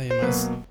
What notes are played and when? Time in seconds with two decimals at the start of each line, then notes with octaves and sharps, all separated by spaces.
0.11 C5
0.22 B2 F#3 A#3 B4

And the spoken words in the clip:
Y además,